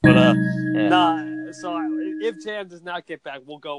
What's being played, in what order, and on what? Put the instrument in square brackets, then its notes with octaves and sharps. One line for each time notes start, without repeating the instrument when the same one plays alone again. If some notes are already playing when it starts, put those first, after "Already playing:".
[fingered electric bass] C3 F#3 G#3 [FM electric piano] D#4 G#6